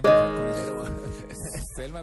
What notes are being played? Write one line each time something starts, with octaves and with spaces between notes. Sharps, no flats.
D#3 G#3 G#4 C#5 D#5